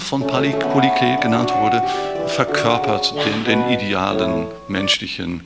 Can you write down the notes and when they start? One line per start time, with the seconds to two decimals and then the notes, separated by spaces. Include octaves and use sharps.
0.21 A3 C#4
0.37 A3
0.53 A3 C#4
0.63 B3
0.74 C#4
1.18 D4
1.35 F#4
1.50 C#4
1.83 G4
1.94 D5
2.05 E5
2.15 E3 D5
2.48 D3 F#4
2.80 C#3
3.13 D3
3.45 B2 B4
4.11 A2 C#5
4.76 D5